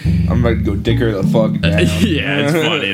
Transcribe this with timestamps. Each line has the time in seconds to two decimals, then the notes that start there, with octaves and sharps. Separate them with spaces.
0.04 D2 G2 E3 F#3
0.87 B1 A#2 F3 C#4
1.22 D#3 F#3 G3 A3
1.63 F2 E3